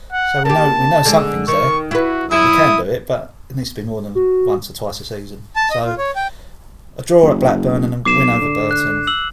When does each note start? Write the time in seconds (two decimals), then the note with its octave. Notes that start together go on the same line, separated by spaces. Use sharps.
0.13 F#5
0.45 A#3 G4 A5
1.05 D3 G#3
1.48 D#3 C#6
1.91 E4 F#4 B4
2.31 F#2 E4 D#6
4.15 F#4
5.56 A5
5.71 D#5
5.84 F4
5.98 C#5
6.16 G5
7.22 F#1
8.05 B1 D6 C7 E7
8.41 D3
8.71 F#6
9.07 E6 F#7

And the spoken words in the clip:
So we know we know something's there. We, we can do it, but it needs to be more than once or twice a season. So a draw at Blackburn and a win over Burton